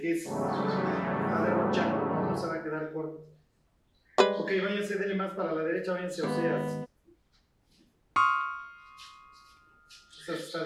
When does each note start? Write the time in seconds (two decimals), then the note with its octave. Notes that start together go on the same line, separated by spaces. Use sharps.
0.23 E2 G#2 C#3 F#3 G3 A3
4.18 G3 G#3 B4
6.23 D#2 G#2 B3
8.16 C6 C#6 D#6 F6